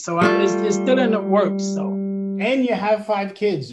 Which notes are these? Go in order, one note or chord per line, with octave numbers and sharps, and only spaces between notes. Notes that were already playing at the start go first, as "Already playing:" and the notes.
G3 A3 F4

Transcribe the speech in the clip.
So I'm, it's, it's still in the works. So. And you have five kids.